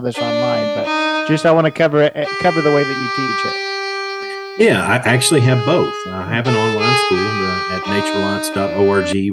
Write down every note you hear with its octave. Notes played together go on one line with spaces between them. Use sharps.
D4
D#4
G4
G#4
A4
G#4
G4
D#4
D4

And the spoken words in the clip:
this online, but just I want to cover it, cover the way that you teach it. Yeah, I actually have both. I have an online school the, at naturereliance.org,